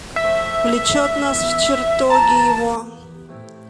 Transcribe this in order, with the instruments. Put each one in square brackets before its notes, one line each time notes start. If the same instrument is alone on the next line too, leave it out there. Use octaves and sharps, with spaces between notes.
[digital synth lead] E5
[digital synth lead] A5 [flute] A#5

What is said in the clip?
влечет нас в чертоги Его.